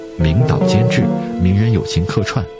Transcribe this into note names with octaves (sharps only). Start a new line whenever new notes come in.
C3
D#3
F#3
D#3
A#3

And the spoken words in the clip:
名导监制，名人友情客串，